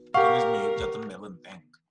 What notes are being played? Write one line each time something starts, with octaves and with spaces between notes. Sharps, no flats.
G4 A#4 F5 F#5 C#6